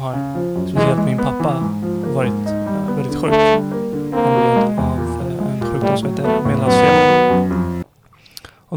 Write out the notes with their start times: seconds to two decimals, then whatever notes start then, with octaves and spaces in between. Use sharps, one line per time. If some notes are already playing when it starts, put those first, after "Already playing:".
0.13 C#3
0.35 F3
0.56 F#2
0.76 E3 G#3
0.98 G#3
1.18 B3
1.40 E3
1.61 G#2
1.82 F3
2.03 A#3
2.24 G#2
2.46 D#4
2.66 G3
2.88 B3
3.09 D3
3.29 D3 A3
3.51 G3
3.72 A#3
3.93 D3
4.13 A#3 C4
4.35 B2
4.56 G#3
4.77 E2
4.98 A#2
5.19 F3
5.40 G#3
5.61 A#2
5.82 A2 G3
6.03 F#3
6.24 A3 B3
6.45 A2
6.66 F#2 B3
6.87 D#3
7.08 F#3
7.30 F#2
7.50 F2